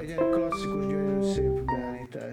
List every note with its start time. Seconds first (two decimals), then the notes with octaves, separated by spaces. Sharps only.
0.18 E4 C5
0.52 G3 D6
1.36 C2 G4
1.69 B2 A#5